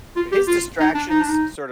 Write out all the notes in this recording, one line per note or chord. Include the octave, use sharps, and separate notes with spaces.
F4
G4
F4
D#4
D4
D#4
D4
D#4